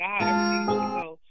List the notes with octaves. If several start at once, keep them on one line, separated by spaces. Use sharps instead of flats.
G#3 F4 A5
C4 G#4